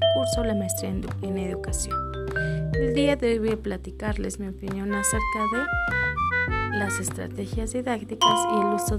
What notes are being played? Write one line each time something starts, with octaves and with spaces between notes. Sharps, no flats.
E5 G7
E6
G4
D#3
A#4
C#5
C5
C6
C#6
F4
F5
B4
D6
B4
A4
G#5
A#4
F4 B5 C6